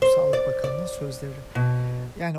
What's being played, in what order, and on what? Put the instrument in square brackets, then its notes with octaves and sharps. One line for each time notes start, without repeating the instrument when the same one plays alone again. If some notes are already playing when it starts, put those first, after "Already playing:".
[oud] C5
D5
D5
B2